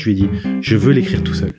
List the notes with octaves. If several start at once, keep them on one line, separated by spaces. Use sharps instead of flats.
F2 A2 G3 G#3
G3 C4
C#3
F#3 G3
E2 C#3 E3 G3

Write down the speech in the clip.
Je lui ai dit, je veux l'écrire tout seul.